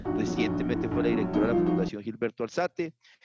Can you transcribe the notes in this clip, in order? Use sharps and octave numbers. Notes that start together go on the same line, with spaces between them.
A#1 D#4 F#4
F#3
D#4 F#4
A#1
A2
A#1
F#3
C2 D#4
F4
F3
D#4 F#4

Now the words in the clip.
Recientemente fue la directora de la Fundación Gilberto Alzate